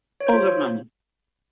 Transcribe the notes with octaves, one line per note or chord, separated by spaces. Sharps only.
C#5
C5
F4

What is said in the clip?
Pozor na ne.